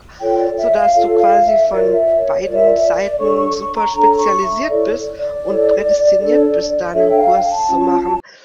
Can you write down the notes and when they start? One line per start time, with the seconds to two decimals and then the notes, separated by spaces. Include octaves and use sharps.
0.19 F4 A4 C#5 G5
0.38 D5
0.57 E5
0.76 F5
0.94 F4 A4 C#5 F5
1.20 F5
1.45 E5
1.69 F4 A#4 C#5 D5
1.94 E5
2.19 C#5
2.44 F4 A#4 C#5 D5
2.55 E5
2.66 D5
2.76 E5
2.86 D5
3.19 D4 A4 C#5 C#6
3.38 C#6
3.57 C#6
3.75 A#5
3.94 D4 A4 C#5 A#5
4.19 C#6
4.44 E5
4.69 E4 A4 C#5 D5
5.19 D5
5.44 E4 A4 C#5
6.19 D4 A4 C#5
6.93 D4 A4 C#5 E5
7.09 G5
7.18 F5
7.34 G5
7.43 A5
7.68 C#4 F4 C#5